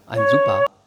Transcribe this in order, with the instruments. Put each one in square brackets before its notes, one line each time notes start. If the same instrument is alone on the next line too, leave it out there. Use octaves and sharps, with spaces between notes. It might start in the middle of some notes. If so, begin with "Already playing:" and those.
[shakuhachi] C#5